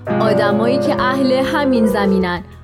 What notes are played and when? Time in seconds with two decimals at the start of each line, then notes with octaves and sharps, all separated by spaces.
0.07 C3 F3 G#3 D#5
0.27 D5
0.46 C#5
0.66 D5
0.85 C#5
1.25 C5
1.64 C5
1.75 A#4
1.84 B4
2.04 A4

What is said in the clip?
آدمایی که اهل همین زمینن.